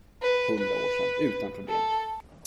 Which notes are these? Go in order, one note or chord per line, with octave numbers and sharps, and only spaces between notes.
B4
B4
A4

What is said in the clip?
hundra år sedan, utan problem.